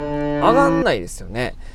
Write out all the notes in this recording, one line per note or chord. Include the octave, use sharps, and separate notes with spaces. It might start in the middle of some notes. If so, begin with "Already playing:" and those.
Already playing: D3
E3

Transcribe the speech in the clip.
上がんないですよね。